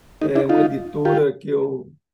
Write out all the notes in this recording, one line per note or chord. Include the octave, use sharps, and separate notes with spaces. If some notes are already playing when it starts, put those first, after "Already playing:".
D#4
D4 E4
D#4 F4
F4 G4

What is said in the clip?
é uma editora que eu,